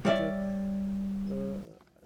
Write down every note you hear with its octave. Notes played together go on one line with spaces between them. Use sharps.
G3 C#5 D5 E5